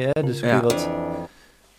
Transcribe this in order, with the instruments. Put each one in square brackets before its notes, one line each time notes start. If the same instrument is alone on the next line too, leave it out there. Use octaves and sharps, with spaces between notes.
[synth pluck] C#3 F4 A#4
[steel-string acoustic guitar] F2 [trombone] E3 [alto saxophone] D4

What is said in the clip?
Hè? Dus kun je Ja. wat...